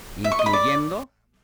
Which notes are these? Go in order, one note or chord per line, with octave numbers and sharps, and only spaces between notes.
E5
C#6
D#5
B5
D5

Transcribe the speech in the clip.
incluyendo